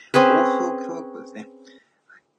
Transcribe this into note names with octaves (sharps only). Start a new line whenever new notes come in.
C4 C#4 G#4 B4